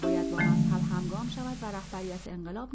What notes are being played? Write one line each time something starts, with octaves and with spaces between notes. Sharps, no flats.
C#4 E4 G4 E5
D3 D#3 F3 G#3 A3